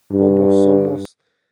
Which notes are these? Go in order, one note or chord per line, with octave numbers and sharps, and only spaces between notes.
G2